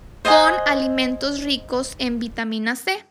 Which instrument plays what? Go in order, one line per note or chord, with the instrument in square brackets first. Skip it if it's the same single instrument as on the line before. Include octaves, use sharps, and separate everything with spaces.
[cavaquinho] C5 D#5 F#5 G#5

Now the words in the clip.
con alimentos ricos en vitamina C.